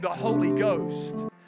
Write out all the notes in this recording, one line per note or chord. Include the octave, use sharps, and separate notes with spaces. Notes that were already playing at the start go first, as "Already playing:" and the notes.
Already playing: F3
C3
A3 D4 G4
C3
D3 F3
A3